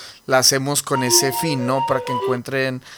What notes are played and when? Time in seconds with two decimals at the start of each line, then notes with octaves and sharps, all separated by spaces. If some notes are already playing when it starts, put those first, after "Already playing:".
0.94 A#5
1.08 F4
1.20 F5
1.32 A#5
1.44 B4
1.58 C#5
1.74 A#5
1.89 B4
2.07 B5
2.21 G4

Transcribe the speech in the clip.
la hacemos con ese fin, ¿no? Para que encuentren